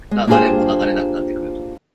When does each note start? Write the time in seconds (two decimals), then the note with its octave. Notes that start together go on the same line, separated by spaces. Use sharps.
0.11 G#3
0.27 A#3 D4 F4 G4 G#4 C5